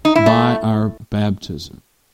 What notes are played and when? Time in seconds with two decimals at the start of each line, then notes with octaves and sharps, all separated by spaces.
0.05 D#4
0.15 E4
0.26 A3